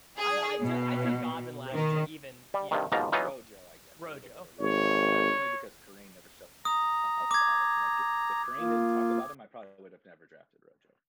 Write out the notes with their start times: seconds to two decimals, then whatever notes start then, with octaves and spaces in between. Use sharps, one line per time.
0.19 G#4
0.62 B2
1.73 D#3
2.54 G3
2.71 G2 C3 D#3
2.92 D#2 G#2 B2 F3 A#5
3.12 E3 F#3 B3 D#4 F4
4.60 G#1 C#5
6.65 A#5 D#6
7.31 D6 G#6
8.58 A#3 F4